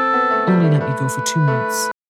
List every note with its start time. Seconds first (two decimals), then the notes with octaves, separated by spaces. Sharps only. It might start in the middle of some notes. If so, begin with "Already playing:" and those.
Already playing: C4 A4
0.14 B3
0.31 A3
0.48 G3
0.64 A3
0.81 A3 B4
1.48 A3